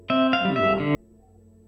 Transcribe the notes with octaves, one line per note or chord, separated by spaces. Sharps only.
C4 E5
F5
G3
E5
D3